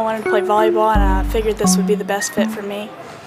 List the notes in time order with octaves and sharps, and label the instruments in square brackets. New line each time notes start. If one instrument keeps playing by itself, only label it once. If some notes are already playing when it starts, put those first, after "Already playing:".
[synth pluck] F#4
F4
G1
F#3
A#6
A3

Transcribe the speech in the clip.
wanted to play volleyball and I figured this would be the best fit for me.